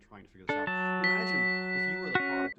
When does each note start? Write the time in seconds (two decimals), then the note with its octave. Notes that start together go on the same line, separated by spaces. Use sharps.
0.49 D4 A4
0.67 F#3 A5
1.04 B6
2.15 C#4 F#4